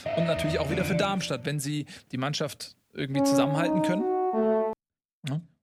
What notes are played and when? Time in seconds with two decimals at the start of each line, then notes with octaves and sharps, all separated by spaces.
0.06 D4 D#4 D#5 E5
0.36 E2
0.69 D#2 D3 F3 D4 D5
3.14 C#4
3.56 D#4
3.99 F#4
4.33 A3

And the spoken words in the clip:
Und natürlich auch wieder für Darmstadt, wenn sie die Mannschaft irgendwie zusammenhalten können. Ja.